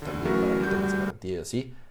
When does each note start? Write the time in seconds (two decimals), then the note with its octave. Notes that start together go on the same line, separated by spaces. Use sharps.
0.02 D2 D3
0.25 C#3 E3 F#3 A3 F#4 A#4
0.60 D2 G3 F#4 G6